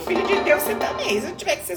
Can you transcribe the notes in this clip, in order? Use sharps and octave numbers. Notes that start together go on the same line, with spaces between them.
A#3
C4
A#3
D#4
D4
A#3
C4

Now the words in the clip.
filho de Deus, você também. Se eu tiver que ser